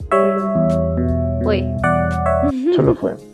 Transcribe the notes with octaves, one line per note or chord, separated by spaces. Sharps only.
G3 C#5 E5
E2
B2
B2
E2 D5 F#5
C#5 E5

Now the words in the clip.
solo fue. Solo fue,